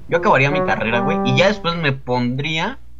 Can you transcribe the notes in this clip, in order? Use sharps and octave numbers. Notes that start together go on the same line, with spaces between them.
F3
F#3
G3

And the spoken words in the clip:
Yo acabaría mi carrera, güey. Y ya después me pondría